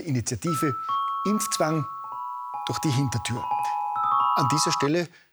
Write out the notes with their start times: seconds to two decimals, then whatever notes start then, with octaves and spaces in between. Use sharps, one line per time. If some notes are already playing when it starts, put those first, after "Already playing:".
0.47 E6
0.89 C#6
2.04 A5
2.12 B5
2.54 G#5
3.37 B5
3.44 A5
3.51 G#5
3.59 A5
3.96 E6
4.04 D#6
4.12 C#6
4.20 B5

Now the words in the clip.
Initiative Impfzwang durch die Hintertür. An dieser Stelle